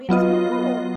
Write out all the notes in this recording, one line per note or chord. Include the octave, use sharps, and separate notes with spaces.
F#3 B3 F4 D#5